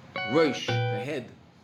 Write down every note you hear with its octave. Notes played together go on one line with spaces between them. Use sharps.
C#5 F#5
A#2 B4 G5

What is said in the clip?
Rosh, the head,